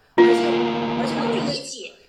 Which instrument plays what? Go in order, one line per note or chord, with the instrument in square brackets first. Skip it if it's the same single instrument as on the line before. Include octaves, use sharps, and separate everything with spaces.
[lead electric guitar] D2 A#3 [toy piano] F4